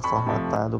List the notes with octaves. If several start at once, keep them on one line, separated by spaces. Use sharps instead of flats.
F2 B5 C#6
C3 F3 A3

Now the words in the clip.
formatado